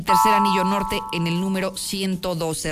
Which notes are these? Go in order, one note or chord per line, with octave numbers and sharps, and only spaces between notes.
A5 B5 C#6 E6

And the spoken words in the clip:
Tercer Anillo Norte en el número 112.